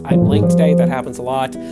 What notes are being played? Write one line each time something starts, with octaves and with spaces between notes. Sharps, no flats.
F3
A2
G#2
F3